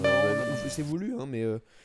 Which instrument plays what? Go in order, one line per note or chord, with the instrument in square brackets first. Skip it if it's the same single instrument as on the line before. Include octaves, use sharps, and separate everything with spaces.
[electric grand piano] D5